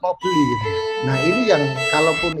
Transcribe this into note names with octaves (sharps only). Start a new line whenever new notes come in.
B5
A4
E5
A4
E5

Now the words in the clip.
mau beli gitu. Nah ini yang kalaupun